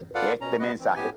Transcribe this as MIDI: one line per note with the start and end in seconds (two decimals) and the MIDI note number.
0.15 0.33 65
0.15 0.33 69
0.15 0.33 71
0.15 0.33 74
0.15 0.33 77
0.15 0.33 78
0.41 0.57 47
0.41 0.57 61
0.41 0.57 82
0.59 0.72 48
0.59 0.72 55
0.59 0.72 59
0.59 0.72 71
0.59 0.72 75
0.80 0.95 52
0.80 0.95 60
0.96 1.10 45
0.96 1.10 59
0.96 1.10 67
0.96 1.10 80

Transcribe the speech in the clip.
este mensaje.